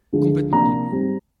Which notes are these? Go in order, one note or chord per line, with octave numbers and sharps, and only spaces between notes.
D2 D3 F3 G#3
C3 F3 A#3 D4 A#5
G#2 G3 C4